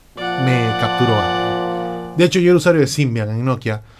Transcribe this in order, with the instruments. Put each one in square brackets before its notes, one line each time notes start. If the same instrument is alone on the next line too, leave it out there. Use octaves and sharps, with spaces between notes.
[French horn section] A#2 F3 [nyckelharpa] D5 F#5